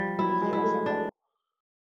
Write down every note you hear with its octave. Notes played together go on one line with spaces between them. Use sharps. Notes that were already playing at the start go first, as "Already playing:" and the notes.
Already playing: F3 G3
F#3 E4
G#3
E4
A3
D4